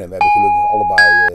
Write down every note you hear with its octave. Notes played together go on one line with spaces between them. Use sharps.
G#5
G#6